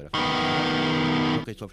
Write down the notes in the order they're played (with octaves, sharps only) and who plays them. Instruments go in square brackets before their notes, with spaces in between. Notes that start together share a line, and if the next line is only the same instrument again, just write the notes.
[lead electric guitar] D#3 B3